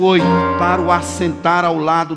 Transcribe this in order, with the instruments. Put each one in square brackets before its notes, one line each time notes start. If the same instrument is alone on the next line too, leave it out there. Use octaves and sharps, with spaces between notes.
[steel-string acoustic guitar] F2 D4 [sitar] A#2 G4 C5 [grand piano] C#4 A#4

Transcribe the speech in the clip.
8: para o assentar ao lado